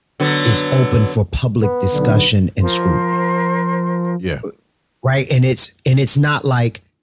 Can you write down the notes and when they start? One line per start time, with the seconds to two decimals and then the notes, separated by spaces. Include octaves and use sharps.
0.20 D3 F#3 B3
1.63 B3
1.93 B1 D3
2.62 F3 A#4 C5 C6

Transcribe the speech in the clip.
is open for public discussion and scrutiny Yeah, right and it's and it's not like